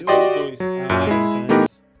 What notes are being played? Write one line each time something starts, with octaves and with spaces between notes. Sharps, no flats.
F#4 G4 D5 D#5 G5 C6
F#3
F#2 A#2 C#4
G#3 E4
E3 A3 B3 D#4 G4 A#4